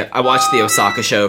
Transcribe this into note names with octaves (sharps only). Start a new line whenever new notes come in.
G5 D#6
E6 B6